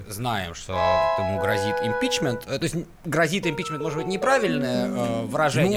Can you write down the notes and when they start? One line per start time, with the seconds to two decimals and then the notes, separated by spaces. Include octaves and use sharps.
0.73 C5 E5 G#5 B5
1.36 B4 G#5
3.43 A#4
3.62 E6
3.80 A4
3.98 F#4
4.22 C#5
4.48 B3
4.74 G3
5.01 C4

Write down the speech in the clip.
знаем, что ему грозит импичмент. То есть грозит импичмент, может быть, неправильное э, выражение.